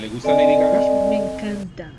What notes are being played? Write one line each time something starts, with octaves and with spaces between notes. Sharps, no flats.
C4 A4 D5 D#5 G#5